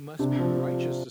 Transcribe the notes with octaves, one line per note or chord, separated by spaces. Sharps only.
C3 D4
F3